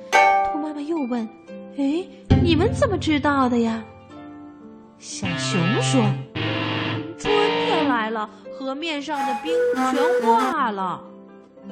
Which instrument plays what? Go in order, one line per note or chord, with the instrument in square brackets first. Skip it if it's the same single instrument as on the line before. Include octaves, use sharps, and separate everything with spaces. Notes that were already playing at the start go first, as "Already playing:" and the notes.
[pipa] G4 A4 D5 G5
[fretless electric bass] E2 G2 C#3 C4
[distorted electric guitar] C3
A2 D#3
D4 A#4
[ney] G#5
B4
C4
B4
A#3
C4